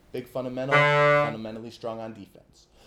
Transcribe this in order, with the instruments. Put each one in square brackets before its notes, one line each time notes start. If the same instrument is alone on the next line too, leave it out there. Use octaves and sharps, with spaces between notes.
[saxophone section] D3